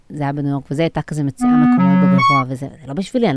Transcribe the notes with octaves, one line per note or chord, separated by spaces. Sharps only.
B3
F#3
C#6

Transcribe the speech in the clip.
זה היה בניו יורק, וזה הייתה כזה מציעה מקומות בגבוה, וזה זה לא בשבילי, אני